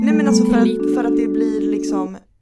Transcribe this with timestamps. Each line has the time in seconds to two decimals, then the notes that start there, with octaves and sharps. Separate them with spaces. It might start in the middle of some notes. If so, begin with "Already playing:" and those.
Already playing: A3
0.10 G3 A4
0.28 B3
0.45 B3
0.62 F#4
0.80 D4
0.96 D4